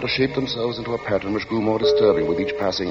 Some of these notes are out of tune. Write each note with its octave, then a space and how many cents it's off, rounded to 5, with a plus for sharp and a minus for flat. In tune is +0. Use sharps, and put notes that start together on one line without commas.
G#4 +35 D5 +0